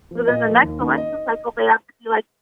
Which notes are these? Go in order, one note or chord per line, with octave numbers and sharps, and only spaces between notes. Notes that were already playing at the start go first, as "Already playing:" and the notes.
F3 A#3
A#2 D#5
F3 A#3
D#2
D#3 A#3 C#4
D#5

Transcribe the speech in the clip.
So then the next election cycle, they have to be like,